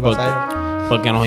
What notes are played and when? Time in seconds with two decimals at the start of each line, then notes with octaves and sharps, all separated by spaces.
0.11 C#4
0.47 D#4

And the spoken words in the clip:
Por- Basayo. Porque nos